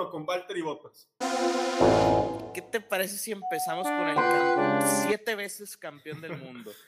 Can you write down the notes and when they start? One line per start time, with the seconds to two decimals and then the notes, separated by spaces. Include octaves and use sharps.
1.20 B3 C4 F4
1.80 A1 F#2
3.42 F#5
3.83 D4
4.16 F4 B4 F#5 G5 C6
4.57 C#3 G3 G#3 D4 G4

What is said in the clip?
o con Valtteri Bottas? ¿Qué te parece si empezamos con el siete veces campeón del mundo?